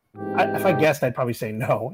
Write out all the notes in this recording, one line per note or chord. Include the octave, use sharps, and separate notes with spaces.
G#2 E3 A3 C4 D#4 G4